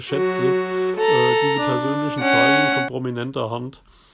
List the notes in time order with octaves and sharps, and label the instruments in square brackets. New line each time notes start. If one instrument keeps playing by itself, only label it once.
[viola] F#3 F#4
A4 A#5
D4
C#4 F#5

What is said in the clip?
Schätze, äh, diese persönlichen Zeilen von prominenter Hand